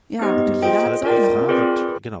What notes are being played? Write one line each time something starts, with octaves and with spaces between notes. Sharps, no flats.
B3 D#4 G4 C5 D#5
F4 G#4 C5 D#5 G5
F4 A#4 D5 G5
C4 F4 G#4 B4 D5